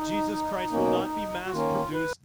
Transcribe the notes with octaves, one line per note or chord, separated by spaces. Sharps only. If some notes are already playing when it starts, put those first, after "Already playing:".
Already playing: D#4
B2 A#3 C#4
F#4
D#3 A#3 C#4 F4
B4